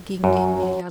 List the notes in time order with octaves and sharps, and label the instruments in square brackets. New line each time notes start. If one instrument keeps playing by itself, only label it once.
[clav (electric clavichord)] F#2 [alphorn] F#3